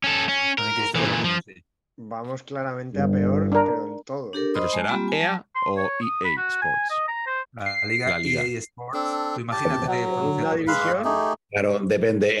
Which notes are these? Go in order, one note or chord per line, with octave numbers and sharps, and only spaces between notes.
C#4 A4
C#4
A#4
A#2 E3
F3
G1 G2
D4 A#4
D4 G4 A4 A#4
C5 D#5 B5 C6 D#6
G#3 G#5 A5
G3 A#3 C4 F4 G4 B5
G#5 A5
F#3 A5
C6
C#5
D#6
B5
F#4
G#5
D#5
A#5
C5
C7
C4 D4 A4
G4 A5
F#3
G#3 B4 F5 B5
A3 D#4 G4 G#4